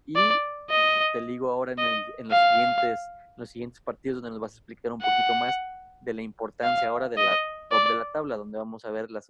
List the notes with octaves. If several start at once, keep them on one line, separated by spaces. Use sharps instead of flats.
D5
D#5
D#5
F5
F#5
F5
D#5
D5